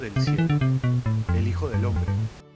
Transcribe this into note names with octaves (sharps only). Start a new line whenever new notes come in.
C3
D3
E3
D3
C3
B2
A2
F2
G2
F2
G2
E2
F2
G2
A2